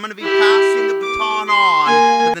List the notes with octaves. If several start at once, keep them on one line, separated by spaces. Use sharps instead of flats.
E4 G4
D6
C6
A#3 G#5